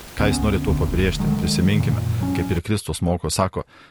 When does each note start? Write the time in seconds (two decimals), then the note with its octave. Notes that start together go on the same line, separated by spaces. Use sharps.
0.19 C#2 D3 B3 C#4
0.67 E1 D2
1.19 D3 D#3 F#3 G#3
1.80 F#2 A#2
2.21 F#3 C#4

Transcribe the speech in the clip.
ką jis nori tuo pabrėžti, prisiminkime, kaip ir Kristus moko, sako,